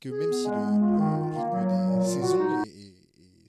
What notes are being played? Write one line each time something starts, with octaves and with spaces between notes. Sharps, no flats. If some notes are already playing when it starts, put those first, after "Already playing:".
G#4
B3
G#3
G#3
F4
D#3
F4
A#3
F#3
F#3
A#2
F4
F#4
D#4